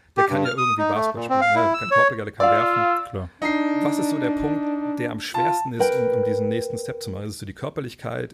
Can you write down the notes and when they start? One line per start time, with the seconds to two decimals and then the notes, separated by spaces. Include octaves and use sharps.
0.18 G4
0.29 G2
0.45 F6
0.58 D#6
0.78 D#4
0.94 A3
1.16 A#2
1.29 C4
1.41 F5
1.56 E4
1.74 E6
1.91 C#5
2.40 F4 D5 F5 E6
3.42 D4 D#4 C7
5.34 F4 A5
5.79 A#4 B4 G5